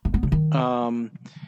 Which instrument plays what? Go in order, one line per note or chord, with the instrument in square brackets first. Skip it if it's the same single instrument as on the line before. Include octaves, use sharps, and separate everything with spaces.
[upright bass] A#3
B3
C#3
D#3